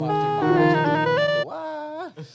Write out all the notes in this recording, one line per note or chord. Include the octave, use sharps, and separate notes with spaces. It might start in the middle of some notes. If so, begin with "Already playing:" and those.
Already playing: D#3
G#4
D#3 F#4
F3
D#3 F4
D#4
D4
D#4
B4
D5
D5